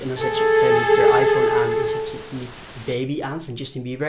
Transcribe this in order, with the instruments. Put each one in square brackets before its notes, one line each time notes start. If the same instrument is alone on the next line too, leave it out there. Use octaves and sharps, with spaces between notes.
[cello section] G#4 A4